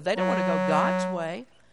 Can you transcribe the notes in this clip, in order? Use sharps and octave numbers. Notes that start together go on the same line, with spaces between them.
F#3